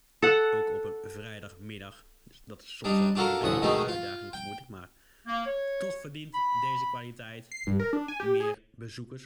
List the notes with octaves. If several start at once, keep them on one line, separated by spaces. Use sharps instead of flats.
A4 F#5
G3 D4 D#4
D4 F4 F#4 A4 A#4
A1 D2 A2 F#5 D#6
B2 D#3 G#3 A3 D#4
F4
G5
A#3
C#5
B5
C7
G2
A#4
D4
G#5
G4
G#4